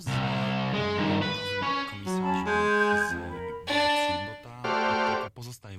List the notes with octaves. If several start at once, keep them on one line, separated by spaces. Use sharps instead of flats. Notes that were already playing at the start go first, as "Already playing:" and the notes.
C2
G#3
G2 D#3
B4
C#4 C#5
F#3
C#4 A5 B5
G#3 G#5 G6 G#6
F2
A#4 B5
D4
A3 F#4 G4 C5 D5 F6